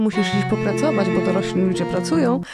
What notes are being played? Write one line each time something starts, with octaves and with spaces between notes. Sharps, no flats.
F3 F#3 F#4
C3
A3 F4 A4
F4
A#3
F4
C3
F4
A#3 F4 A#4
F3
F3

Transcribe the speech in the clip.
musisz iść popracować, bo dorośli ludzie pracują,